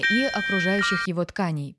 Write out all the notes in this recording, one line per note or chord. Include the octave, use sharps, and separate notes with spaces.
G6 A#6 D7 G7
D6 F6 A#6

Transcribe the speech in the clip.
и окружающих его тканей.